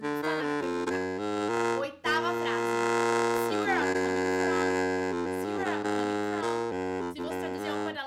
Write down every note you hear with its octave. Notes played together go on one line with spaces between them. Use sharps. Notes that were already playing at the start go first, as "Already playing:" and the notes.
D3
D#3
D3
F2
F2
F#2
G#2
A#2
A#2
G#2
F2
F#2
F#2
F2
F#2
G#2
F#2
G#2
G#2
A#2
F#2
F2
F2
F#2
G#2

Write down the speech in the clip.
não custa nada perguntar. Oitava frase. See where I'm coming from. See where I'm coming from. Se você traduzir ao pé da